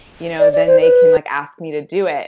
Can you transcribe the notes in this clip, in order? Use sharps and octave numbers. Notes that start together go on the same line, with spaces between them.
D5
D5
C5
B4